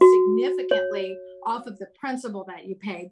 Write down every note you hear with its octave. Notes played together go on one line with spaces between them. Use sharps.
F#4
C#5